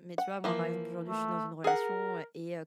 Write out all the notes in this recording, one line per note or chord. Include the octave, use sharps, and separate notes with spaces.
F#5
E3 F3 A#3
A3
G#4 A#4 F#5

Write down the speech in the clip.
Mais tu vois, moi, par exemple, aujourd'hui, je suis dans une relation euh, et euh,